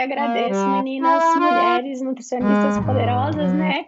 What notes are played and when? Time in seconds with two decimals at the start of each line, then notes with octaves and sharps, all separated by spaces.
0.18 A#3
0.47 G3
1.01 E4
1.38 F4
2.42 G#3
2.83 G#2
3.37 F#3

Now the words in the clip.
agradeço, meninas, mulheres, nutricionistas poderosas, né?